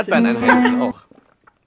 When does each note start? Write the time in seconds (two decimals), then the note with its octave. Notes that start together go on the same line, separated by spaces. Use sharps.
0.13 A#3
0.41 B3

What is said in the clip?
Erdbeeren einheimsen auch.